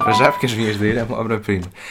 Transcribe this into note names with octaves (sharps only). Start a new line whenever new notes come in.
D6
F#5
B5